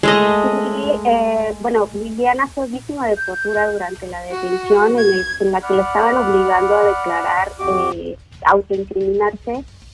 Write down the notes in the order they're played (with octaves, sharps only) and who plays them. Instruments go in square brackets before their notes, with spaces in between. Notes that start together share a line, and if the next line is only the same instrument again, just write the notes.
[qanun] G#3 A3 D#5
[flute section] G6
[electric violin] F#4
G#6
[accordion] D5 F#5 B5 F6 F#6
F2 F#4 G4 D6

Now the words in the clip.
Y eh, bueno, Liliana fue víctima de tortura durante la detención en, la que le estaban obligando a declarar, eh, autoincriminarse